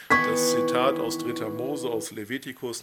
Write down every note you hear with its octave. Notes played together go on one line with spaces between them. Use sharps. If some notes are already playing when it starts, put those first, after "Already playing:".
D#3 E3 B3 C#6 G#6 B6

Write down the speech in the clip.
Das Zitat aus 3. Mose, aus Levitikus